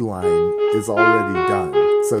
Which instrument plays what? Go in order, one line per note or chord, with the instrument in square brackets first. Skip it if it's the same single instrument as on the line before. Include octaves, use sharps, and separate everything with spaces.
[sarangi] G#4
G#4
F4
F#4
G#4